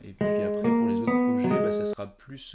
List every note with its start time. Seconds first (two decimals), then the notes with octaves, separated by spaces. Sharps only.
0.21 G#3
0.64 A#3
1.07 B3
1.44 F#3
1.51 G#3